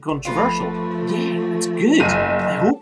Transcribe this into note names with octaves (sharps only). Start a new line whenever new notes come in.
F3 A3 F4 B4
F#1 D#7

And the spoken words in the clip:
controversial. Yeah, it's good. I hope